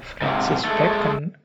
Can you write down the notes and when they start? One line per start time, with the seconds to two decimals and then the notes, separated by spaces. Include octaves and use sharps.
0.21 G#2 C3
0.65 G#3 A3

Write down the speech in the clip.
Francis Bacon,